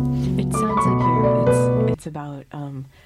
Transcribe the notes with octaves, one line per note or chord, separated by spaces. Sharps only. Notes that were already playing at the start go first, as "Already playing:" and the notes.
Already playing: C#2 C#3 B3
F#3
A3 D6
B5
C#6
B2
B5
A3
D5
B2 B4
A3